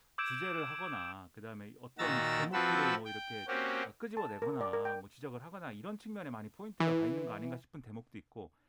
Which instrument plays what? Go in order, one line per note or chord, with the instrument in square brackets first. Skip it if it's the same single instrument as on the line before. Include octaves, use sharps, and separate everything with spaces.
[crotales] D6 E6 G6 G#6 D7 E7
[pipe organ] A#2 D#3 F#4 A#5 E6 A6
F3 C4 F#4 A4 B4 E6
G5
A#3 C4 C#4 F#4 G4
[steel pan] A5
A#4
D5
A#4
G5
[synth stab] E3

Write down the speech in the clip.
규제를 하거나 그다음에 어떤 잘못들을 뭐 이렇게 어, 끄집어내거나 뭐 지적을 하거나 이런 측면에 많이 포인트가 가 있는 거 아닌가 싶은 대목도 있고